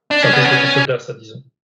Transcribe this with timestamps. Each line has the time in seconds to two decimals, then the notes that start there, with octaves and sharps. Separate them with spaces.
0.11 D4
0.23 C#4
0.33 B3
0.45 C#4